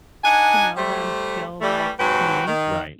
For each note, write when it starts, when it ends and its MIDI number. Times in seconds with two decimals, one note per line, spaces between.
0.24 0.68 62
0.24 0.68 63
0.24 0.68 78
0.24 0.68 80
0.77 1.42 55
0.77 1.42 57
0.77 1.42 72
1.61 1.90 52
1.61 1.90 55
1.61 1.90 57
2.00 2.41 44
2.00 2.41 48
2.00 2.41 54
2.00 2.41 66
2.00 2.41 71
2.00 2.41 79
2.47 2.79 51